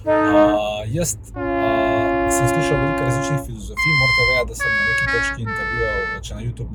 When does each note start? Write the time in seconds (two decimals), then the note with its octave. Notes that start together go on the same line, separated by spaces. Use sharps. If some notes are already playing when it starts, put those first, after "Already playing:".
0.05 D#4 A4
1.37 C#4 F4
3.78 C6
4.61 C#5
5.07 C#4
5.47 A4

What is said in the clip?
Uh, jaz uh, sem slišal veliko različnih filozofij, morate vedeti, da sem na neki točki intervjuval. Če na YouTube